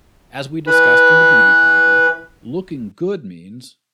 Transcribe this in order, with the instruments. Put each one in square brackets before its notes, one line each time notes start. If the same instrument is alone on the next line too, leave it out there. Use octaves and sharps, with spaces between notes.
[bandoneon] E3 B4 B5